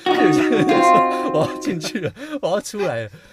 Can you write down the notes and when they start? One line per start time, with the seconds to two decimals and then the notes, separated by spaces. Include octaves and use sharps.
0.06 D#4 F#4
0.69 C4 F4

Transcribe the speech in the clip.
就有些人在说我要进去了，我要出来了。